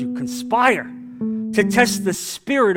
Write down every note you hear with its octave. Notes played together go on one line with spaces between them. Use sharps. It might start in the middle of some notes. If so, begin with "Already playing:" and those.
Already playing: B3
A3
G3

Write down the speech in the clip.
you conspire to test the Spirit